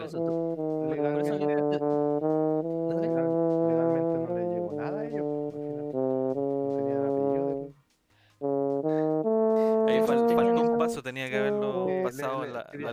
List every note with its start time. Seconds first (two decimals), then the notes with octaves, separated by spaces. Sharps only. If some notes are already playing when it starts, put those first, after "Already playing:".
0.15 E3
0.56 D#3
0.97 D3
1.39 D3
1.79 D3
2.21 D#3
2.63 E3
4.28 F3
4.70 D3
5.10 D3
5.52 D3
5.93 C3
6.35 C#3
8.42 C#3
8.83 D#3
9.24 A3
10.07 A#3
11.32 G#3
11.73 F#3